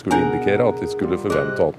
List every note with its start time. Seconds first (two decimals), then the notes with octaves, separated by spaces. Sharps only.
0.11 B2 D4 G#4 A#4 F#5 G#5 A#5
1.01 G3 F4
1.30 C3 G#4 D#5 F#6